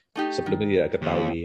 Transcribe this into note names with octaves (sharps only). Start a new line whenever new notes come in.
A3 D#4 G4
D#3
D#2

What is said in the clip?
sebelumnya tidak ketahui.